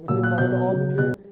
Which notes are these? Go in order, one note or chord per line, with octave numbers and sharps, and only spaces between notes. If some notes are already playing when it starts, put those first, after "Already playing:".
A#2 F#3 E6
F#6
B2 F#3 G6
C#3 F#3
B2 F#6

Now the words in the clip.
مثل کانال آبی که